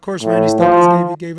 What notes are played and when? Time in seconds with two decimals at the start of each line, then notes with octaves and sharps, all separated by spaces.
0.23 A2
0.60 F3